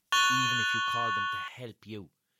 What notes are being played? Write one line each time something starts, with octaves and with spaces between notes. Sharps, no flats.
C#6 F#6 A6 F7 G7